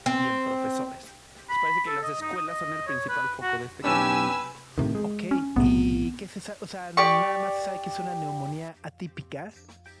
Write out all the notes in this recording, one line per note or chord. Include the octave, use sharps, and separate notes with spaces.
C4
B5
A4
D#5
D#4
D#6
D#5
C#5
B4
F#4
B1 C#4 D4 G4 B4 G#5 E6
A2 C3 D#3
G#3
C#4
B1 A2 C3 B3
G4 D5 C#6